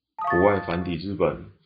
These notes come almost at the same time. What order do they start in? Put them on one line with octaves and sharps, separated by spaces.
A5 D#6 F5 C#6 A6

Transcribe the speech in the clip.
国外返抵日本，